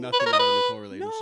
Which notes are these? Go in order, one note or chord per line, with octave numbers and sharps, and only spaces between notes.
B4
C#5
A#4
D#5
B4